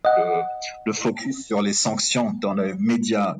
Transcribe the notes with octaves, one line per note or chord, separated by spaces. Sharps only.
D#5 F#5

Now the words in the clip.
le, focus sur les sanctions dans les médias